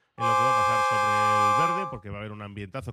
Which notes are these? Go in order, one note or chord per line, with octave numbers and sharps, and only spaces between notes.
C5 G#5 D6